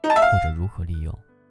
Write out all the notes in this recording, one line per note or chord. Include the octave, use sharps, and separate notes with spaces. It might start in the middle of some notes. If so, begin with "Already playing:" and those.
D#4
A5
E5
F5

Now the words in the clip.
或者如何利用，